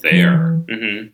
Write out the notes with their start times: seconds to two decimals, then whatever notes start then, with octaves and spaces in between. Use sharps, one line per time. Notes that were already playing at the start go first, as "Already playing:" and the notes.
0.11 F3
0.34 E3